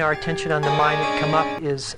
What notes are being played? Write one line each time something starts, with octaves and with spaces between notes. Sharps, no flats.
G4 G5 G#6
G#3 A#3 D5 G#5 C#6 D#6
C#4 D4